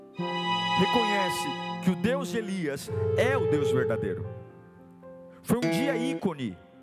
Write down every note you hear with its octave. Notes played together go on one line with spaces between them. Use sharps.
F3 G#5 B5 D#6
G2 A#2 F3 G#4 A4
E3